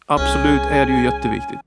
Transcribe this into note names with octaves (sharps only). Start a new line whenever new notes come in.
C2 C#4 G#4 G#5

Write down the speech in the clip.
Absolut är det ju jätteviktigt.